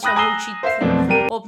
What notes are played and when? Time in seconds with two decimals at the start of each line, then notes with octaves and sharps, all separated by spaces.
0.03 G5 B5 D#6 F#6 A#6
0.16 G#5 A#5 D#6 E6 C7 G7
0.63 C5 E5 F5 C7
0.81 F2 B2 F#3 A3 C4 D4
1.08 C3 G3 D4 A#4 G5 D#7